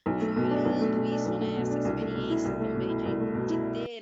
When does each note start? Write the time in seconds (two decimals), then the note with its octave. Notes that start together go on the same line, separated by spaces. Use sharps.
0.06 B1
0.21 A3
0.36 B2
0.51 D4
0.65 B1
0.81 A3
0.96 B2
1.11 D4
1.26 B1
1.41 A3
1.56 B2
1.70 D4
1.85 C2
2.00 A3
2.15 B2
2.30 E4
2.45 C2
2.60 A3
2.75 B2
2.89 E4
3.05 C2
3.20 A3
3.35 B2
3.50 E4